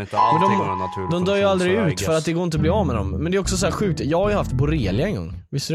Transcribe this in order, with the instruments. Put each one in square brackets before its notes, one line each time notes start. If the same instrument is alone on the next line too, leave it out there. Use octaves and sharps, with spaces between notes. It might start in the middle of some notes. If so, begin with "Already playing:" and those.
[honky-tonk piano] G#5 A5 B5 C6
[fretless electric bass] E2 C3 F#3 G3
A#1 A2 F3
F1 D#2 D3 E3
E1 A2 E3
B1
D#1 F#2 A2 D#3